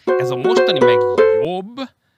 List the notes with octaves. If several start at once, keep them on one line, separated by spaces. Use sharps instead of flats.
F#4 C5
F#4
C5
F#4 B4
A4 C5